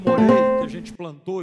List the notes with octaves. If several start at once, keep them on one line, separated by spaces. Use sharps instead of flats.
C4
A3
C4